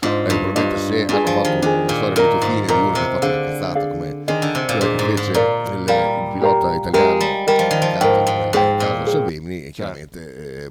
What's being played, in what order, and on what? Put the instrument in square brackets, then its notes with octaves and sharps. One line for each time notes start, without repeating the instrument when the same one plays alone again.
[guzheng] G#2 [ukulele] D4 F4 C5 D#5
[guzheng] G2
[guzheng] G2 [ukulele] D4 F4 C5 D#5
[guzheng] G2 [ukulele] D4 F4 G#4
[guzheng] F3
D#3
[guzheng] D#3 [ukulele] D4 F4 G#4
[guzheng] A#2
[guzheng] A#2 [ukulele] F4 A#4 D#5 A#5
[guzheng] G#2
[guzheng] A#2 [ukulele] F4 A#4 D#5 A#5
[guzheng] C3
[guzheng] D3 [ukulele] G#4 D5 F5
[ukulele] G#4 D5 F5
[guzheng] D#3 [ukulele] D4 G#4 C5 D#5
[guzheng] D3
C3
A#2
[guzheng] A#2 [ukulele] D4 G#4 C5 D#5
[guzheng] G#2
G#2
[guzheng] A#2 [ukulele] A#4 D5 F5 A#5
[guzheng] G3 [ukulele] A#4 D5 F5 A#5
[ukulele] G4 A#4 F5 A#5
[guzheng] G#3 [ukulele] G4 A#4 F5 A#5
[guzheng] G3
[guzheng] G3 [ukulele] A#4 D#5 G5
[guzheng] F3
D#3
F3
[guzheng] G#2 [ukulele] A#4 D#5 G5
[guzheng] G#2
[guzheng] G#2 [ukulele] G#4 C5 G5
[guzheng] A#2
[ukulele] G#4 C5 G5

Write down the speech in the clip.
ecco, probabilmente se hanno fatto una, una storia a lieto fine di uno che ha fatto una cazzata come quella che fece il, il pilota italiano implicato nel caso del Salvemini, e chiaramente eh,